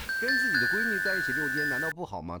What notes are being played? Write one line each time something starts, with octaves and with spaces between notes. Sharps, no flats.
G6
G6 A6
F#6 G#6
G6
A6
F#6 G#6
G6 A6
G6 A6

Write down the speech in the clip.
跟自己的闺蜜在一起溜街，难道不好吗？